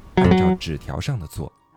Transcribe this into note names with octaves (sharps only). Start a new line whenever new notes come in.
F#3
F2
F#3